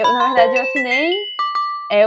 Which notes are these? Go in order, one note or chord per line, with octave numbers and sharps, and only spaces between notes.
B5
C6
C5
E7
B6
C7
F#7
D6
D6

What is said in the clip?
eu, na verdade, eu assinei é,